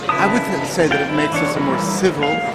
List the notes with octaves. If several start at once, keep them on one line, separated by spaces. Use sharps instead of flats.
C#3 E4 B4 A5 D#6
F4 G5
E4
E3 D4 C#5
E3 G3 E4 A#4
F5